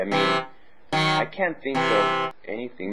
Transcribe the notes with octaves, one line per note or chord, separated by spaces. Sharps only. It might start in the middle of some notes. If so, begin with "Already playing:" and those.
C3 E3
D#3 F#3
C3 E3